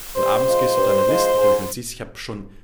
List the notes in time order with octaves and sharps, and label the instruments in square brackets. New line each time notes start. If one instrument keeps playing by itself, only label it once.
[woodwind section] G2 C5
F3 G#3
G2
F3 G#3
G#2